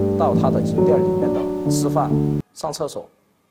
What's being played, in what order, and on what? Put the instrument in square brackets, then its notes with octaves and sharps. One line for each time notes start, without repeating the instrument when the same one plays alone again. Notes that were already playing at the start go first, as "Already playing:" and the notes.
Already playing: [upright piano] G2 A3
A1
F#3
D4
D3
D2